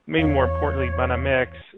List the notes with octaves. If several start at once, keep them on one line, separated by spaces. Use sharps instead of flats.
E2 C#5 F5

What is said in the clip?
maybe more importantly, Banamex.